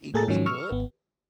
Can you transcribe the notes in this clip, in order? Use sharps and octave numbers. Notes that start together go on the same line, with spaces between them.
A2 A#3 G#4 A4 A#5 A6
G#2 D#3 F3 F#3 C#4
C#6 E6 F6
G#1 B3